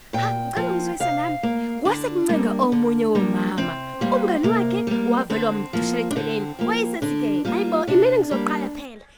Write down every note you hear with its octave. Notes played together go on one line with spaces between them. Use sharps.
A#2 G5
F3 A#3
C3 F5
A#3
D3 D4
G3 A#3
D3
G3 A#3
C3 C4
G3 A#3
C3 A#3
G3 A#3
D3 C4
F3 A#3
D4
D3 C4
F3 A#3
D3 D4
G3 A#3 F4
C3 D4
G3 A#3